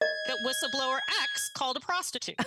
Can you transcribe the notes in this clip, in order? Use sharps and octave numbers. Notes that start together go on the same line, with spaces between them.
D#5 G#6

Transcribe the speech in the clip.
that whistleblower X called a prostitute.